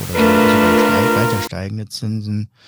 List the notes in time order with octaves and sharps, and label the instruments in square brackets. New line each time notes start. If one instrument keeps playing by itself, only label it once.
[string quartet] A3 D4 [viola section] F4 A#4 [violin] B4